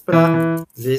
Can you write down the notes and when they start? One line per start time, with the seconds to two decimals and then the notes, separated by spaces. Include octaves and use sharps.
0.12 E3
0.34 E3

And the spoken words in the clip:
para vê